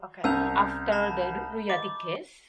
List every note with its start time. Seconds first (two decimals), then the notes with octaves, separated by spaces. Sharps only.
0.24 C2 C#4 A#5 E6 G6 F7
0.92 A5 B5 F7
1.70 D#5 D6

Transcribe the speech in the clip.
Okay. after the Ruyati case.